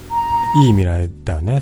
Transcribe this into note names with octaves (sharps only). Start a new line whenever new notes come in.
A#5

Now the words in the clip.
いい未来だよね。